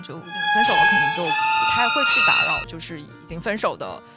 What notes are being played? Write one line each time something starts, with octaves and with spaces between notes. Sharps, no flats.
G#5 G#6
A4
A5 D#6 F6
A#5 E6